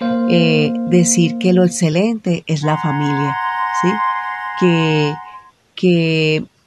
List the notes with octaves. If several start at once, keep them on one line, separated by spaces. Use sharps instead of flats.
A#3 C5 F5
F#5 G#5 A#5 C6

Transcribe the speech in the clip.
eh, decir que lo excelente es la familia, ¿sí? Que, que